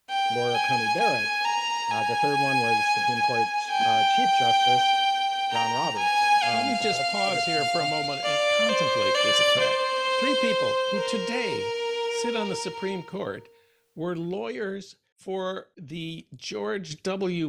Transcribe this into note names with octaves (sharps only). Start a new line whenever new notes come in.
G5
G#5
G#5
A#5
G#5
G5
A#5
G#5
F5
D5
C5
D5
C5
A#4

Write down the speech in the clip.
Laura Coney Barrett. Uh, the third one was Supreme Court uh, Chief Justice John Roberts. Um, Let me so just pause here for a moment and contemplate this fact. Three people who today sit on the Supreme Court were lawyers for the George W.